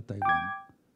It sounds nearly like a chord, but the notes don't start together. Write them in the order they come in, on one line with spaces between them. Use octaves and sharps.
G5 D6 G#6